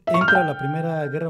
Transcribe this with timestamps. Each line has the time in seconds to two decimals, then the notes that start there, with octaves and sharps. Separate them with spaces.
0.07 E5
0.14 C#6
0.21 F6
0.28 G6
0.35 G5